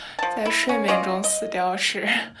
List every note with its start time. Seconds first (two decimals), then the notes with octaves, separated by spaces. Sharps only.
0.19 F3 A5
0.45 E4
0.69 C#4
0.88 C#4 F4 D5 D#5
1.24 D#5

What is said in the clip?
在睡眠中死掉是